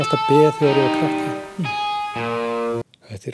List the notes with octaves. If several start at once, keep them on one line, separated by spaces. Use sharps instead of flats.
A4
G3 D#4
G#4
A#2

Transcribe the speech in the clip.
alltaf beð þegar ég var krakki mm. þetta